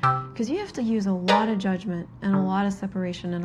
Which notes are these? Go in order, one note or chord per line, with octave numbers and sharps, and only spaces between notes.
C3 G4 E6
G#4 A#4 B4 D5 D#5 A#5
D3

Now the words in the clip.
Because you have to use a lot of judgment and a lot of separation and